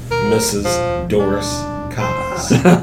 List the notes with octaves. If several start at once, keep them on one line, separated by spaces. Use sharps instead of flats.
A#4
F3
D4
C5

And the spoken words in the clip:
Mrs. Doris Cox.